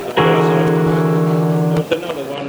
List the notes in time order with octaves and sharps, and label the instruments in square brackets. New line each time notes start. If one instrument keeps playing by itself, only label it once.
[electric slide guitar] D3 E3 F#4 G#4 A#4